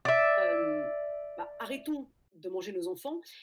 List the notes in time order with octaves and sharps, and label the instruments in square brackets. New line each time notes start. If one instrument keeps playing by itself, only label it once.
[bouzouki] D5 E5